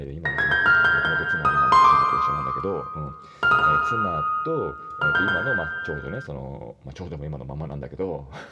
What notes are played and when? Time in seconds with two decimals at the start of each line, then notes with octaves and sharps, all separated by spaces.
0.25 A#6
0.38 G#6
0.51 G6
0.66 F6
0.84 G6
1.05 G6
1.45 D#6
1.72 C6
1.84 D6
3.43 F6
3.51 D#6
3.59 F6
5.01 F6
5.15 G6
5.28 G6